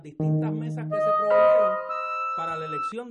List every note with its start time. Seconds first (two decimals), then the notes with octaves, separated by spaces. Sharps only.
0.20 D#3
0.92 D#5
1.30 C5 B5 F6
1.90 E6